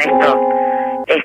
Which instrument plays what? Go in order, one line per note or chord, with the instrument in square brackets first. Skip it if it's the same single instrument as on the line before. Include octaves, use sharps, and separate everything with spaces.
[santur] B3 C4 G#4